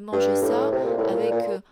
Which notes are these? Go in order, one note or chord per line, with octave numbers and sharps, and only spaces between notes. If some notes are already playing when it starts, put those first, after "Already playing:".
G2
A2
C3
A#2
A2
A#2
A#2